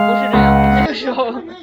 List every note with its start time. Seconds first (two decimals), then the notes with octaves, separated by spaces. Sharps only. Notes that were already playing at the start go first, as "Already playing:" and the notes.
Already playing: G#3 F5
0.33 C#2 F#5